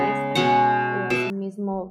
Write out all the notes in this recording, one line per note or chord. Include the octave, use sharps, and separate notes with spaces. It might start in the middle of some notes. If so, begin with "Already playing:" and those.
Already playing: C#3 G#3 B3
B2 G#3 C#4 F#5
B2 B3 E5